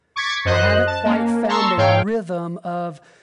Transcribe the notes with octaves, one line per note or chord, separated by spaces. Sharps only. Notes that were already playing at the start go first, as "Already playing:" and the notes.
C#6 D6 G#6 A6 B6 C#7
F#2 C5 D#5 F#6
A5
A#3 C#4
A5 A#5 C6 C#6 E6
G#2 C#5 F5 G5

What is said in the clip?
I haven't quite found the rhythm of